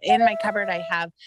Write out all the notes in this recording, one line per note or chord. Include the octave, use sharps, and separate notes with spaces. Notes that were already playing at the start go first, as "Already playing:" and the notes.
F#5
F5
E5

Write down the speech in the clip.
In my cupboard i have